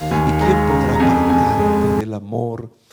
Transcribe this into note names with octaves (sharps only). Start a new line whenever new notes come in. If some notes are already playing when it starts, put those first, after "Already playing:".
Already playing: D#2 F5
D#2 G#5
G#3 A#5
C#3 A#5
A#5
F2 G#5
F2 G#5
G#3